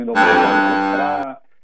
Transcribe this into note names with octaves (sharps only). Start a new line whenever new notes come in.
G2
F2
G2